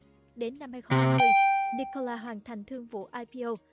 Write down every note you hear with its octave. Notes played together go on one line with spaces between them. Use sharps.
C3
G5